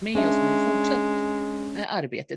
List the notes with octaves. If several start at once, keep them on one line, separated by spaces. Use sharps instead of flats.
G#3 C#4 D4 E5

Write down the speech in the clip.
med oss nu i fortsatt eh, arbete.